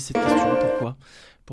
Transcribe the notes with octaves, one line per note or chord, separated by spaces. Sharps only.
A#3
A#4
D4
C5